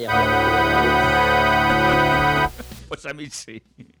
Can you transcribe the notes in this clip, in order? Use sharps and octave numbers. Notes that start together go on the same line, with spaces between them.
D2 A2 F#5 B5 D#6 G6